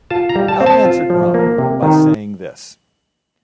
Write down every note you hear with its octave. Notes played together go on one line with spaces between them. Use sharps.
F4 A5
A#5
G3
A5
C4
A5
F4
F3
A#3
C3
D#3